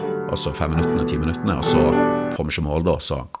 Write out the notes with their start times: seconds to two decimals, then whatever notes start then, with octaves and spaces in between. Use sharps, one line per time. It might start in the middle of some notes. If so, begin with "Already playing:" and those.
Already playing: G2 D3 F#3 A3
0.74 E2 B2 A3
1.62 E2 B2 G3 A4
1.92 D4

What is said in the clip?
Og så fem minuttene, ti minuttene, og så får vi ikke mål, da, så